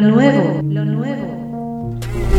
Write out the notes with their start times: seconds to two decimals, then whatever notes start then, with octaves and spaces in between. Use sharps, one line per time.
0.01 D3
0.32 D#4
0.62 D3
0.93 A#3
1.23 A#3
1.53 A#3
1.83 A#2
2.15 A#2